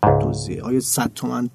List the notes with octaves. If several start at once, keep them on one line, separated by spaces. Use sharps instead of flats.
C#2 G#2